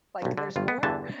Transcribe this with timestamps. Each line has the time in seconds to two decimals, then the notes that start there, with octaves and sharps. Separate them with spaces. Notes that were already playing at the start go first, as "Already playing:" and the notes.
0.22 B1 G2
0.38 D3
0.56 G1 G2 F4
0.68 B3
0.83 E2 G2 D3 E3 A5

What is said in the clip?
Like, there's more.